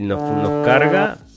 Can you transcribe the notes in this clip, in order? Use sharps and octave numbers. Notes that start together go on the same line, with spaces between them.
D3